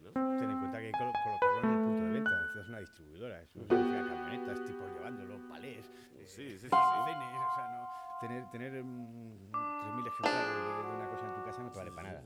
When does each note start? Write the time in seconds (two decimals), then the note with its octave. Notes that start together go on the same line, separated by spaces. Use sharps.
0.16 C4
0.94 G#5
1.15 G#5
1.42 B4
1.63 A3
2.26 F#6
3.70 B3 F#4 G4
6.72 F5 F#5 C6
9.54 D4 D6
10.24 F3 D4 G#4
10.84 F#4